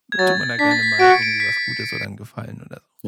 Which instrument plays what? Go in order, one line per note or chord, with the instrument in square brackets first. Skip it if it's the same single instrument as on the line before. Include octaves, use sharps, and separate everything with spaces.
[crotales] G#6
[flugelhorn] F#3 [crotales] A6
[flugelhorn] D4 [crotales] B6
[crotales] A6
B6
[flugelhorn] F#4 [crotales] D7
[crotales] C#7
D7
B6